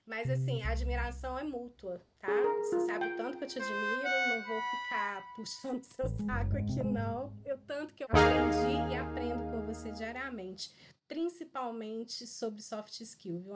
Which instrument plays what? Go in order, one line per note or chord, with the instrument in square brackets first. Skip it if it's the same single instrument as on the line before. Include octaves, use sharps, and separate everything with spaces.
[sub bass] C3
C2
[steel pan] G#4
A#4
F4
G5
[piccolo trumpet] C5
F#5
B5
[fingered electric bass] A1
G#3
F#1
G#2
C3
G#3
G#2
[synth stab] D#2 A#3 D#4 G#4 F5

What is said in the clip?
Mas assim, a admiração é mútua, tá? Você sabe o tanto que eu te admiro, não vou ficar puxando seu saco aqui, não. Eu tanto que eu aprendi e aprendo com você diariamente principalmente sobre soft skill, viu,